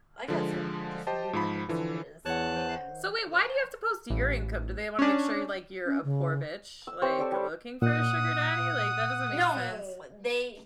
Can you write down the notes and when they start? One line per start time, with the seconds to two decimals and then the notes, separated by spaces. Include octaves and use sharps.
0.28 D3 F3 G#3
1.07 G4 C5 D#5 G5 A5
1.33 G#2 F3 B5
1.69 D3 E3 F3
2.25 E2 C#5 F#5 A5 F#6
2.56 C5
4.10 A1
4.99 C#4 D4
5.86 C#4
6.04 C#3
6.87 E6
7.02 C4 G4 C5 C#5
7.18 A4 C#5 D5
7.32 G3 C5
7.82 A#2 F#5 D#6